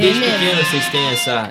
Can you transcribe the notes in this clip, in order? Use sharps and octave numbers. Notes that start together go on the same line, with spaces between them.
D3
C#4 D#4
F3
E2 F4
A2 B5
F5